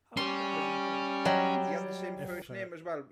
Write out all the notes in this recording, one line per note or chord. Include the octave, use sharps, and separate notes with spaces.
G3 C#4 C6
F#3 D5 D#5 G5